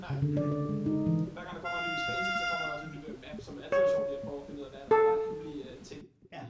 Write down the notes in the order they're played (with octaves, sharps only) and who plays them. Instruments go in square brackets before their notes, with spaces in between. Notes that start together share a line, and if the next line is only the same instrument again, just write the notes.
[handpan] C#3
D3
D5
D5
G#3
D#4
E3
[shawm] F5
[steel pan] C#5
A4